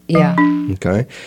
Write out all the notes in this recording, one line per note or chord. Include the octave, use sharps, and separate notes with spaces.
F3
D4